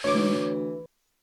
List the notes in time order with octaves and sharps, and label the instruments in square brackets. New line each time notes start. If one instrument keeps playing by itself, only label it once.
[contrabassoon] D2 [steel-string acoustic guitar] E3 [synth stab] C#5 D6